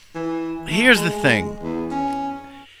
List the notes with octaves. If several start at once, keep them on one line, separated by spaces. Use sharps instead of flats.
E3
A3
G#3
E2
C#4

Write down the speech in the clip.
here's the thing